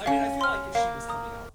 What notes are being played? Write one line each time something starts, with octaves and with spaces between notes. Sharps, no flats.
C#4 F5
C6 F6
A#3 F5
A#5 D#6